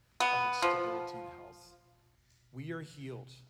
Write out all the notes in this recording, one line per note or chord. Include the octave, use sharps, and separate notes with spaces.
B3
F3